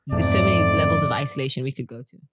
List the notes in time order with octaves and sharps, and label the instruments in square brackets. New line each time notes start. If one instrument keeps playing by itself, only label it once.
[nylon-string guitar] F2 G#2 A3 [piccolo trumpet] D5